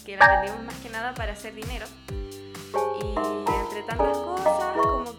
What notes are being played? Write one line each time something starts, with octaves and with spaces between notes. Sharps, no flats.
D5 G5 G#5 A#5
G4 G#4 C5 C#5 G#5 A5
D#4 A#4 E5 F#5 C6 D6
F4 A#4 F#5 A5 A#5
C#4 G#4 A4 D5 G#5 A#5
D#5 F5 G5 A#5 D6
E4 G#4 B4 E5 A#5 C#6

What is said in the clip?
que la vendimos más que nada para hacer dinero entre tantas cosas, como